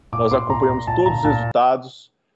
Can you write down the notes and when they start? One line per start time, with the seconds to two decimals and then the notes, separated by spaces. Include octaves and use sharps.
0.12 A#2 D6
0.31 A#2 C6
0.50 A#2 A#5
0.69 A#2
0.87 A#2 A5
1.06 A#2 A#5
1.25 A#2 A5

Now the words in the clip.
nós acompanhamos todos os resultados,